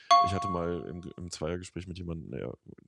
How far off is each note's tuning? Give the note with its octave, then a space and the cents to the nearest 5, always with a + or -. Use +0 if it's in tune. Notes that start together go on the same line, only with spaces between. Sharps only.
F5 +0 C#6 +0